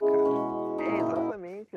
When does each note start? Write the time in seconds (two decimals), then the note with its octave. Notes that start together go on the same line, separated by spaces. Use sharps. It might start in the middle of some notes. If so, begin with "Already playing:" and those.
Already playing: C#3 E3 G#3 B3
0.25 B2 G#3 C#4
0.78 D#4
0.85 A#2 F#3 E4
1.00 D#4
1.16 E4